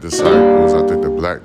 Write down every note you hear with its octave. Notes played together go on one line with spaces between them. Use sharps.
F#4
D4
G3
A#3